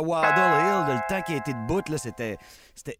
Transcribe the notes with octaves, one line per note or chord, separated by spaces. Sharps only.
C5 E5 F#5 G#5